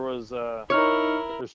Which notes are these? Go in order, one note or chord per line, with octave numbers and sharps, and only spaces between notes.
D#4 E4 A#4 C#5 F6 C#7